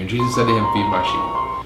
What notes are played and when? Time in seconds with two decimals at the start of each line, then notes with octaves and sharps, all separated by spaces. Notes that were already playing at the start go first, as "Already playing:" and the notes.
0.19 C6
0.34 C#6
0.48 C6
0.63 A#5
0.77 A#5
0.92 A#5
1.07 C#6
1.21 C#6
1.35 C6